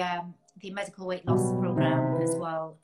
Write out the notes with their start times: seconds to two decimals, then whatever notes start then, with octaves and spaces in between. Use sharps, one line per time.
1.27 B2 F#3 G3
1.76 C3 D#4
2.12 E3 B4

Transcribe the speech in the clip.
um, the medical weight loss program as well